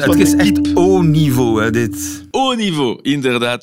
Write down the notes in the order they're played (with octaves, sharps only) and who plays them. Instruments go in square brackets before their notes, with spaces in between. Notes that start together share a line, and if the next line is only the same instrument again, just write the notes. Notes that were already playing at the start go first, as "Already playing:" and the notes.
[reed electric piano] F2 D4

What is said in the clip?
Het is echt. O-niveau, hè, dit. O-niveau, inderdaad.